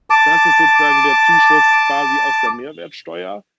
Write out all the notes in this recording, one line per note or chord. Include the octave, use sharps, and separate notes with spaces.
A5 D6